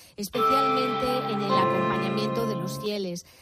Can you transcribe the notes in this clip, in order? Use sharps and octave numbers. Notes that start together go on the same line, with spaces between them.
C#2 G4 A4 E6
A2 F4 C5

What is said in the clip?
especialmente en el acompañamiento de los fieles.